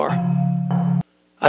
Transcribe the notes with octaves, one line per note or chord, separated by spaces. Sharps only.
C#3 F3
C#3 F3